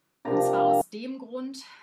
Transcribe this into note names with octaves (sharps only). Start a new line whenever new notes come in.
C3 F3 A#3 D4 A#5